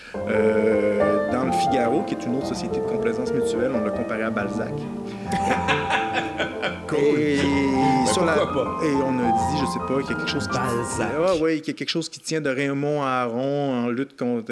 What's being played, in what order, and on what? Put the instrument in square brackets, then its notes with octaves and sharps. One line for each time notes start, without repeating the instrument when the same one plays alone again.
[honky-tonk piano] G2 [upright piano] C5
[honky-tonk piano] G2
[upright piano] A4
[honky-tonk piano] G2
[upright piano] A#4
[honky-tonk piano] A3
[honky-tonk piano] D#4 [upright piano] C5
[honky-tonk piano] A3
[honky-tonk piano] D#3 [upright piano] D5
[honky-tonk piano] A3
[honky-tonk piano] D4 [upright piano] F5
[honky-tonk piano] F3 [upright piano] G5
[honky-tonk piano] A2
[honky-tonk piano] A#3 [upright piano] F5
[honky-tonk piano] A2
C4
D#4
A3
[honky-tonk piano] C2 [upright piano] D#5
[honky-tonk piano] F3
[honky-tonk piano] C2 [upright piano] A4
[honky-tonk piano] C3
[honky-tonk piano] A#3 [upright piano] A4
[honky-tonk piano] A#3
[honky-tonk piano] A#3 [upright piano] A#4
[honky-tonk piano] C2
[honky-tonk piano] D#4 [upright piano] C5
[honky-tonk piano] A#3 [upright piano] D5
[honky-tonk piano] G3
[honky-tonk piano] A2 [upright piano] D#5
[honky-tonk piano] A3
A#2
C2
A#2
D3
G3
G3
G3
[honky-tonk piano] F2 [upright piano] G5
[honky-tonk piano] G3 [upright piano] A5
[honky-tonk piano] F2
[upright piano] A#5
[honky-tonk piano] D3
[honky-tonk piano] A3 [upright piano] G5
[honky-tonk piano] A2
A2
D#4
C4
A3
F2
A3
D#3
D#3
F2
F2
[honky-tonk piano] G3 [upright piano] A#5
[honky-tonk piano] G3
[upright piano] G5
[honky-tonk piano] D3 [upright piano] A5
[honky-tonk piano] D#2
[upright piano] A#5
[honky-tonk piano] G3 [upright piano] C6
[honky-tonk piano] F2 [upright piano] D6
[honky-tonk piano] F2
[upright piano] D#6
[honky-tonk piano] D4
[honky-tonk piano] A3 [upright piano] C6
[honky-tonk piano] C4
[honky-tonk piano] F3 [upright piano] A5
[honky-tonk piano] C4
[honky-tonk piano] F3 [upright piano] G5
[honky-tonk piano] F2 [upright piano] A#5
[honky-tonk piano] F3
[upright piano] C6
[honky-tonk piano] F2
[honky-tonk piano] A3 [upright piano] D#6
[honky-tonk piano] D#2
[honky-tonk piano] D#3 [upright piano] F6
[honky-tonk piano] D#4
[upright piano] G6
[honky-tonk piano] C4 [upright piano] F6
[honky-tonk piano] G3 [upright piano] D6
[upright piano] A#5
[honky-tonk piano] G3 [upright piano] C6
[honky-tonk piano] C4 [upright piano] A#5
[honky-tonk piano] D2 [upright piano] A#5